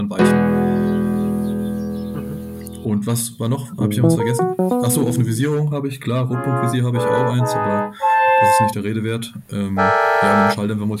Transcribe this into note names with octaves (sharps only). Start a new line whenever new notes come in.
E2 B2 G#3 F#4
G#2
E3
A#4
F#4
F#3
B3
C#4 F4 G#4
D4 G#4 A4 B4
D#4 G#4 B4 D#5 G#5 A5
C5 A5
A4 A#4 D5 E5 G5 G#5